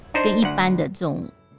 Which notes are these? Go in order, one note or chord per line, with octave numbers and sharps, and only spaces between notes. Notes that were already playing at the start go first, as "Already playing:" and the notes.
D4 D#4 C5
D2 F#5